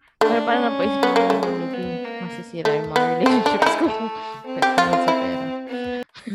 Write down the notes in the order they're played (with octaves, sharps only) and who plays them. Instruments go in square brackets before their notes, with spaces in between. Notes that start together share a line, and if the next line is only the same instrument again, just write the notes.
[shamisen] A3 [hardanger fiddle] D4
[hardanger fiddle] C#4
[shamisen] B3
A#3
A3
[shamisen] G#3 [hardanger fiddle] C4
[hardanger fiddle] B3
A#3
[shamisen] A3
B3
[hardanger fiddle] A3 [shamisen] C4
[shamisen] D4
[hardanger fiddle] G#3
[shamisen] D#4
E4
[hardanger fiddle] A3
C4
[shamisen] G4
F4
F4
E4
[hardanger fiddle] B3